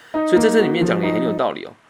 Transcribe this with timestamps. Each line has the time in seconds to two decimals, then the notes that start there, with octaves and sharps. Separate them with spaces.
0.14 D#4
0.36 A#3
0.58 F#4
0.81 F3
1.03 D#4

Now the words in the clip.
所以在这里面讲的也很有道理哦。